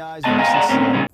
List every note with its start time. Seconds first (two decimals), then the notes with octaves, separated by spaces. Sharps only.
0.24 G#2 G#3 A#3 B3 D#5 A5
0.38 D#5 F5 G5 G#5 A#5
0.54 G#4 D5 F#5 A5 A#5
0.69 A2 A#3 C4 C#4
0.93 A#2 C#3 G3 B3 D#4